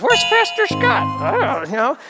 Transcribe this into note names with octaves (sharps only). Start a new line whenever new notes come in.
F5 G#5 B5
G#2 D#3 C4 C6